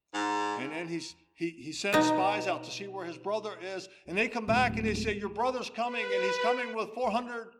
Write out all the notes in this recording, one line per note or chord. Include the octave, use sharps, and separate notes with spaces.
G#2
B2 D#4
D1 G#3
B4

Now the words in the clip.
And then he's, he, he sends spies out to see where his brother is. And they come back and they say, Your brother's coming, and he's coming with 400